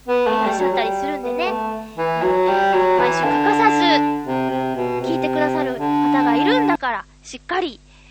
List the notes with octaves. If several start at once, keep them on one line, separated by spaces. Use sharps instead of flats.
B3
A3
G3
F#3
G3
B3
A3
E3
F#3
G3
F#3
E3
D3
C3
C3
B2
C3
D3